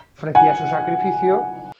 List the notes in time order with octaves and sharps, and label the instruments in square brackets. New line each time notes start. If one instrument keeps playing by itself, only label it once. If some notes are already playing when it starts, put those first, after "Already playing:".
[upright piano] F#5 G#5